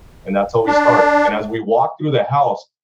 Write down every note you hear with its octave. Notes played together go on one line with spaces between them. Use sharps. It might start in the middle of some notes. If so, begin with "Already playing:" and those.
D4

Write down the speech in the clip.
And that's how we start. And as we walk through the house,